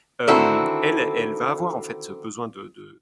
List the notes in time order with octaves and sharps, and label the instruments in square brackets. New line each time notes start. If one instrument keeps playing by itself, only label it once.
[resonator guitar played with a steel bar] D3 D#3 C4 E4 F#4 A4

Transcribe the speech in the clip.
euh, elle, elle va avoir en fait besoin de,